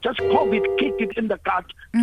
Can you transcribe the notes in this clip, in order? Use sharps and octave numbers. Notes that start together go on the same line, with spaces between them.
G4 G#4 A#4 B4 F5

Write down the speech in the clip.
Just COVID kicked it in the gut mm.